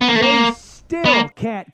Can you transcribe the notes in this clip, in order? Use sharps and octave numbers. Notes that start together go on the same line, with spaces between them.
B3
A#3
A3
A#3
B3
A#3